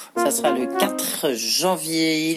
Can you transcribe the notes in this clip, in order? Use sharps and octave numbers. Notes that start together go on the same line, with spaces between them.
A#3 F4
A#3
F4
C#4 F4
F#4
C4 D#4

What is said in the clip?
Ça sera le 4 janvier.